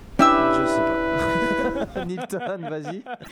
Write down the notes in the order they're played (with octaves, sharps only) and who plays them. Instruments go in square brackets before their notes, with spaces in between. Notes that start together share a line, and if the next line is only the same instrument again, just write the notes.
[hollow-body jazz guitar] C#4 D4 E4 [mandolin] G4 E5 E6 [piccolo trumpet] B4